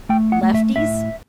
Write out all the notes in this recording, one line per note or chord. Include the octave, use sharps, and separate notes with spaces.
A3 G5
F#5
A3
E5
A2 E5